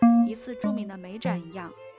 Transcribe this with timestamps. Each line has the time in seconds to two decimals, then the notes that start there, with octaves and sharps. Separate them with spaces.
0.02 A#3
0.64 G#3
1.25 F3